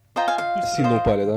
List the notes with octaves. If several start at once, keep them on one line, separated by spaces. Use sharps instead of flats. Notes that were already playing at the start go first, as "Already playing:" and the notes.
F4 C5 D#5 G5 A#5
F5 G#5
F5
F4 C5 D#5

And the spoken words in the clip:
быстро, Сильно упали, да?